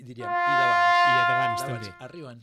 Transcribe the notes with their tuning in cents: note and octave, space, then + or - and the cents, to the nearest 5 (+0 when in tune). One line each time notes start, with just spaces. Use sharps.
F4 +5